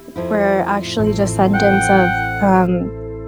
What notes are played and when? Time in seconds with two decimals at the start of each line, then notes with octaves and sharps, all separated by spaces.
0.16 F2 F3 E4
1.54 F#5 G5